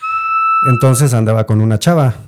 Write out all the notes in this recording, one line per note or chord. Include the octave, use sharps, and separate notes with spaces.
E6